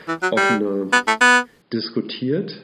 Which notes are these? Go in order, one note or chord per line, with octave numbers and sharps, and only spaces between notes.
E3
F#3
G3
B3
A3
B3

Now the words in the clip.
offener diskutiert?